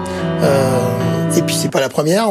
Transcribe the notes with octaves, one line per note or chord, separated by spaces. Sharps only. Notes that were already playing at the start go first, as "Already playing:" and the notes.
Already playing: F2 F#3
E3
A2
G3
E3
D4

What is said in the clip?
Euh, et puis c'est pas la première.